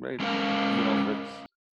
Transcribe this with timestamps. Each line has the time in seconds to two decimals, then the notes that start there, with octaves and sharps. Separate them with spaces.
0.20 G#3 C#4 A#4 F5